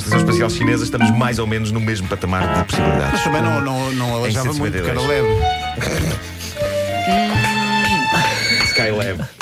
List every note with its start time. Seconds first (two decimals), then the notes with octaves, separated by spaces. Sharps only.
0.12 E3 G#3 E4 A#4
0.30 F4
0.61 C#4 D#4
1.01 A3 A#3 A#5
2.41 F3 G#3 E4
2.73 D3 F#3 G3 A#3
3.04 A#4 G#5
4.98 A4
5.41 F#5
6.56 D5
6.91 F5
7.36 A5
8.37 C#7